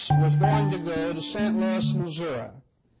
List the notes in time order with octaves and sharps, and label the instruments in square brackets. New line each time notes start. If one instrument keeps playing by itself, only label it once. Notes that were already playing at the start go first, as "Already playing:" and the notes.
[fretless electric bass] D3 [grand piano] G5
[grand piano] G5
[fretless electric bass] D4 [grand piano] A5
[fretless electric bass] D4
A3
D3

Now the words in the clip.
was going to go to St. Louis, Missouri.